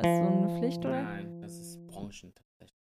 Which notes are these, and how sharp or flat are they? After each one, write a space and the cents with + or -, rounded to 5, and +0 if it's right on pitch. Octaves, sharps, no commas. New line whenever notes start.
F3 -40